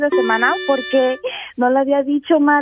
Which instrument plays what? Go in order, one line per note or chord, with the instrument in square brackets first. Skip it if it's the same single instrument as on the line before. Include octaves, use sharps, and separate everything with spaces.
[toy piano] F#4 [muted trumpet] D5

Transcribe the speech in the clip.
de semana porque no le había dicho, ma.